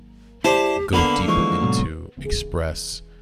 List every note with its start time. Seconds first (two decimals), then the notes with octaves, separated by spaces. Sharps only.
0.44 E4 G4 C5 D5 A5
0.93 D3 A#3 B3 B5
1.28 E3 F3 G#3 C#6
1.62 G#2 B2 F#3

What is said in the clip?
go deeper into, express,